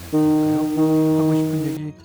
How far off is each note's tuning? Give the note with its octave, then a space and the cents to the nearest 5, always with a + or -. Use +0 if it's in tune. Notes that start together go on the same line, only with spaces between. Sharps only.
D#3 -20
D#3 +15